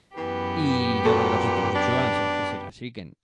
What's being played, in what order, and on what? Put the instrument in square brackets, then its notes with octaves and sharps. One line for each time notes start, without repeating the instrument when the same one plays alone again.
[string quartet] F#2 B3 G4 [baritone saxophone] E3
[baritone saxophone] A#2 [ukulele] F#4 A4
[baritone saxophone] D4